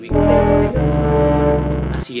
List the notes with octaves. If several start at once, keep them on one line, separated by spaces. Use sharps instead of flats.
E1 G#3 D4
C2 D3 D#3